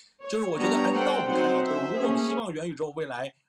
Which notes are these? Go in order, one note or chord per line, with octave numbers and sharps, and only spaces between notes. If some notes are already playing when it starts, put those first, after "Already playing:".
C#5
G3 B3 D4 C#5 A#5
A4 C5 F#5 G5
F#3 C4 D#4 C5 F#5
C5 E5
A3 A#3 C#4 G#4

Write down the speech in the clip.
就是我觉得还是绕不开啊，就是如果我们希望元宇宙未来